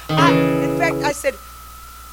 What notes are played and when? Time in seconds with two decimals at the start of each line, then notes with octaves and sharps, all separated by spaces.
0.09 D#3
0.18 C#3
0.26 E3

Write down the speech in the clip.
I, in fact, I said,